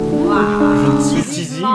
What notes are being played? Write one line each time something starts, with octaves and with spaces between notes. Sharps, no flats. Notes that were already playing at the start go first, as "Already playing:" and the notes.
Already playing: E3 A3 D4 F#4
D4
G#3
D4
C#3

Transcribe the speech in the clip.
Ouh. Ah, je tease, teasing.